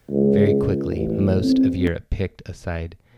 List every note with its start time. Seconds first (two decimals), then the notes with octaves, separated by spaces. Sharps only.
0.11 C#2
0.91 A1
1.43 C4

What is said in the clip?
Very quickly, most of Europe picked a side